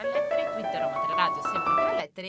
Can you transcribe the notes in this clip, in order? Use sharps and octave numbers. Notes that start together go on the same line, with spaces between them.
C#5
D5
E5
E5
G5
E5
C#6
C#6
E6
E6
D6
E5